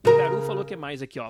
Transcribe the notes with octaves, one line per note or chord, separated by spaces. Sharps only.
C#3 A#4